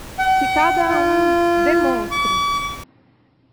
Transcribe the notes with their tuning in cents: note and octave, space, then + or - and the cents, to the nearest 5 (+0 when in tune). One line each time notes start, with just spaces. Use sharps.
F#5 +40
F4 -25
D6 -45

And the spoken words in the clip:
que cada um demonstra